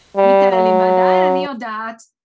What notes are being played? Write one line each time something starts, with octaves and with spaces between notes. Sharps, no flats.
G3
F#3